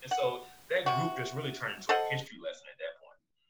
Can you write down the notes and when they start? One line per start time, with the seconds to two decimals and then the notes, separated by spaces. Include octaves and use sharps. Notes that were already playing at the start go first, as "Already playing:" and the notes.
0.11 F#5
0.86 C3 F#4
1.89 A4 C5 D#5 F#5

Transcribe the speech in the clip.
And so that group just really turned into a history lesson at that point.